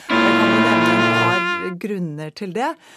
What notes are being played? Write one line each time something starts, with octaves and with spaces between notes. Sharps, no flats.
A#2 E4 F4